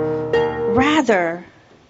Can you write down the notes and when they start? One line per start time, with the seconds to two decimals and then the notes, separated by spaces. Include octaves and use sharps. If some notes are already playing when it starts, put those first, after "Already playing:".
Already playing: E1 D#3 A#4
0.33 D#2 A#4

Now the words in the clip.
Rather,